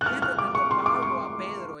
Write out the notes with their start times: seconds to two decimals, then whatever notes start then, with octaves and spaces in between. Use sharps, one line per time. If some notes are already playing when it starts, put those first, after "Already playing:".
0.01 F#6
0.06 F6
0.22 F6
0.39 D6
0.55 C#6
0.71 C6
0.86 D6
1.02 C#6